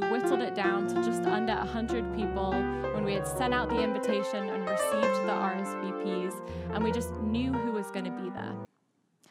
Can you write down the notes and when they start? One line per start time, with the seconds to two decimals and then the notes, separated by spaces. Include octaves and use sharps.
0.02 A2 G4
0.22 F3 F4
0.32 F#4
0.43 A2
0.64 A#3 F4
0.85 A2
0.96 F4
1.06 F3
1.26 B2 F#4
1.48 C#2
1.69 C#2
1.89 F#3 F4
2.10 B2
2.21 F#4
2.31 C#2
2.52 B3 G4
2.73 B3
2.84 C5
2.94 D#3
3.14 D#3 C#5
3.35 F#3
3.47 B4
3.56 D#3
3.69 A#4
3.77 C4 B4
3.98 C4
4.03 B4
4.09 C5
4.19 A4
4.40 A4
4.61 C4
4.67 D#5
4.79 A4 D5
4.92 C#5
5.03 G3 C5
5.24 F4
5.44 G3
5.66 D4
5.86 G3
6.07 A#3
6.28 F3
6.49 E2
6.70 E2 A4
6.81 A#4
6.90 E2 B4
7.12 F3
7.33 C#3
7.53 G3 A#4
7.74 G3
7.96 B3
8.17 G3
8.37 A2